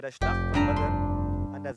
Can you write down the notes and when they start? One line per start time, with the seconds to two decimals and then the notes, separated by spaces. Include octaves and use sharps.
0.21 F1 G4
0.54 G2 D4 A#5
0.76 C6